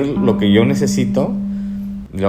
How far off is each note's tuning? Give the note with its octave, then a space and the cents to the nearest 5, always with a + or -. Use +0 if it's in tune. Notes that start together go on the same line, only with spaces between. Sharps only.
G3 +25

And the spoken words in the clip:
lo que yo necesito, la